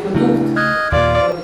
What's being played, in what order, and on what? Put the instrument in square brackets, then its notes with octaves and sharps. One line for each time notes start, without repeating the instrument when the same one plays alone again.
[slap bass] C#3 A3 [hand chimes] D4 E4
[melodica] D#5 [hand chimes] F6 F#6 G#6
[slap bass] D#2 A#2 [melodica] F4 [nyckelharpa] D5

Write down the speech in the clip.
produkt in ob